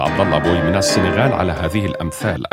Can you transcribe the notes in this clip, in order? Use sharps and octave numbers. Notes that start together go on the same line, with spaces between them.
C3 D#3 F3 G#3 A#3 B3
D3 E4 C5 D5
D#3 G3 A3 C4 G#4 B4
C5
D3 B3